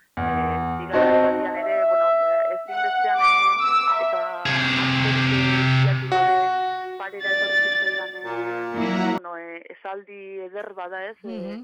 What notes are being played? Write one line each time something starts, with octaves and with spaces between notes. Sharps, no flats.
E2
C4 D#4 F#4 A5
E5
F#5
D6
E6
E5
C3 G#4
F#4
D5 A6
A#2
F#3 A#3 E4 F#5 A#5